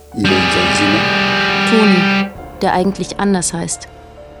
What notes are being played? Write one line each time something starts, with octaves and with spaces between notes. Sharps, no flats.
G3 G#4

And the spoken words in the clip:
jeder in sein Zimmer. Toni, der eigentlich anders heißt.